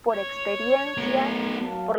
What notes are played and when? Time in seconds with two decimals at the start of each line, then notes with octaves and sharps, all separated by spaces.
0.12 C#5
0.97 B1 B3 A#4
1.60 F#3 F5 A5